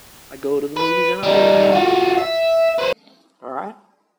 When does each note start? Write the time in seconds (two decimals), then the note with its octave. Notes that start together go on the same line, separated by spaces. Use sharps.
0.77 B4
1.23 G3 D#4
1.72 F4 F#4
2.18 E5
2.78 B4 C5